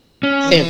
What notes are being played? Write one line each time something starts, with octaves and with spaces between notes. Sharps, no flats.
C#4